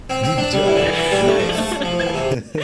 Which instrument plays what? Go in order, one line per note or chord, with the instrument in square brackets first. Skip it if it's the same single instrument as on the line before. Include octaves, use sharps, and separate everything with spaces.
[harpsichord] C4
C4
D4
G3
E3
D3
E3
E3
G3
A3
F3
A3
F3
E3
C3